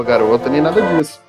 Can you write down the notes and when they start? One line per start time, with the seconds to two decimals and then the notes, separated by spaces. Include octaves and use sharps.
0.03 F2 F3 B3
0.38 F2 F3 B3
0.73 F2 D3 F3 B4